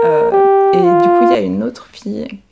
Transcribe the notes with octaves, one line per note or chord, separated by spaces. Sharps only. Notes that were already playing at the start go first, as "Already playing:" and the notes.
Already playing: A#4
G4
F4